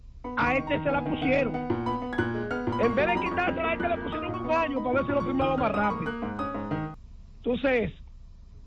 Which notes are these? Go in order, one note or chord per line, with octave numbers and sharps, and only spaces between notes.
B3 B5
D#3
C#6
D#3
A#5
D#3
B3 G#5
D#3
D#3 F#5
B3
B3 F#5
A#2
B3 B5
B3
G#6
A#2 F#6
G#3
B3 F6
A#2
B5
A#3 C#6
F#3
A#5
F2 B5
C#6
F2
F2
A#3
F2 F#6
A#3
D#4 D#6
A#2
C#6
B3
B3 C#6
D#4 B5
A#2
C#6
A#2
C#6
F3
D#3 D#6
C#4 F6
G#2 D#6
B5
A#3 C#6
A#3 F#6
G#2
C#4 D#6
G#2
D#3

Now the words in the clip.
a este se la pusieron. En vez de quitársela, a este le pusieron un año para ver si lo firmaba más rápido. Entonces,